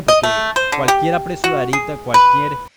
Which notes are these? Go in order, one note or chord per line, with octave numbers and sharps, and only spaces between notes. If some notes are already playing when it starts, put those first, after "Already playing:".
D#5
A3
C5
D3
G4
F#4
G#4
B4